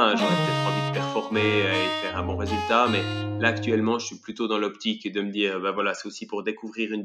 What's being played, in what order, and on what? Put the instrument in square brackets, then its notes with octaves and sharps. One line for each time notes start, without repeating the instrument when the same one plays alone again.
[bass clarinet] A#3
[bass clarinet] G#3 [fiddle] D#4
[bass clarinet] F3
D#3
C#3
[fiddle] C#4
[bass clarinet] G#2 [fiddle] A#3
[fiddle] D#4
[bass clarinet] F2
[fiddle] G#4
[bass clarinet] G#2 [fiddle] F4